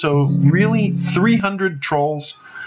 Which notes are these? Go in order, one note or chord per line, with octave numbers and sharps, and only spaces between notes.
C#3
F3 C#4
C#3
F3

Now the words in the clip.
So, really, 300 trolls,